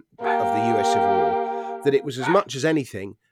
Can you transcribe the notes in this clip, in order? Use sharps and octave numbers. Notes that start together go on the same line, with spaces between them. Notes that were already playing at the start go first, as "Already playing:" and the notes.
A#3 G4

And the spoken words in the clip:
of the US Civil War, that it was as much as anything